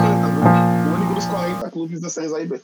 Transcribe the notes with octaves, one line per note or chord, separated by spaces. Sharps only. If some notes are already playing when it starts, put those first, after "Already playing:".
Already playing: A#2 F3
A#2 F3